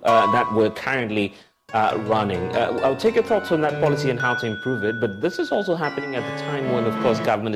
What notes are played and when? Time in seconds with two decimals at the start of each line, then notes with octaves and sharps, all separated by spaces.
0.08 E5 B5 C#6 D#6
1.69 C#5
1.90 B2
2.06 B3
2.34 F#2
2.53 A#4
2.78 A5
3.06 C4
3.28 F#5
3.46 B5
3.69 D3
3.86 B4
4.20 F#6
5.84 C#4 F4 G4 B5 B6
6.16 D3 G#4 C#5 F#6
6.61 G3 A3 E4 A4 C#5
6.92 C#3 E3 F3